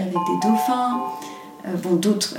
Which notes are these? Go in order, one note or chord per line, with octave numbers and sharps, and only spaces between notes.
A5 C6
F#5 A5
G5 A#5
D4 G4 C5 A5 C6